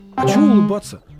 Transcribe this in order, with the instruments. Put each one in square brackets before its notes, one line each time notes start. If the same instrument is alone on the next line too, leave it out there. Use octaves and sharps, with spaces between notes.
[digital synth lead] C4
C3
G3
G#3